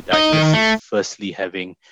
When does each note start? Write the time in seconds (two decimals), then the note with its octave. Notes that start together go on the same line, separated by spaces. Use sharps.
0.13 D#4 D#5
0.33 D#3
0.53 A3